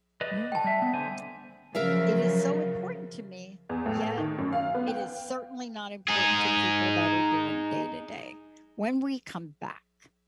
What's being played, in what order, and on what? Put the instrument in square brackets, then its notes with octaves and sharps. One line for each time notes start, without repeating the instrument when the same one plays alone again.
[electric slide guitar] B4 D5 D#5
[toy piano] G5 A5
[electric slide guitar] G3 E5
B3
D3 C5 G#5
[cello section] C#3 F3 F#3 [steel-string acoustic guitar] A#4 E5 F5
[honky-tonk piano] E2
A2
D#3
F#2
F5
B3
G5
[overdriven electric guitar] D#4 G#4